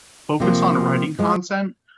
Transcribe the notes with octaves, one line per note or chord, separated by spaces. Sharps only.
C3 F3 A#3
F3 G#3